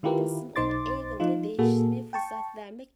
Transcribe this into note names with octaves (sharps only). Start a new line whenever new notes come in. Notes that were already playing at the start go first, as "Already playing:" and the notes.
D#3 E4 F4 G4 A#4 B4
B1 D#4 C5 C6 D6 A6
F3 D#4 F4
A#2 A#3 F#4 G#4 A4
G5 A5 C#6